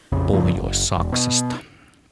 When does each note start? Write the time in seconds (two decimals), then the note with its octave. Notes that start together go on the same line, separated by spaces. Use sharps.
0.12 A#1 F2 C#3
0.33 A#2 C#3 F3 A3
0.54 F#1
0.96 E1
1.12 B2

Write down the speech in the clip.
Pohjois-Saksasta